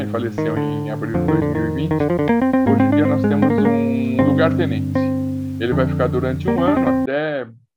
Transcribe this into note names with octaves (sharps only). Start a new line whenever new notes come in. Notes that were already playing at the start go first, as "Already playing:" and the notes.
Already playing: G#2
D#3
D3
F2 D3 F3
D#3
D3
D#3
D#3
D3
F3
D3
A#3
C4
C4
G#2 A#3
C4
D4
C4
G#3
C4
A#3
G#3
A#3
G2 D3 C4
C4
F2 D3
A#3
C4
D4
C4
C4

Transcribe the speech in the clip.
Ele faleceu em abril de 2020. Hoje em dia nós temos um lugar-tenente. Ele vai ficar durante um ano até